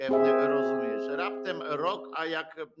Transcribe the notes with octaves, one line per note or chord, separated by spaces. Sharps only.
C4 G#4 E5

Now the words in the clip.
rozumiesz, raptem rok, a jak